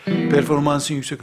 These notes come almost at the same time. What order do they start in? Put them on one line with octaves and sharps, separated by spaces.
G3 E3 B3 A#3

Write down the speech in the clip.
performansın yüksek.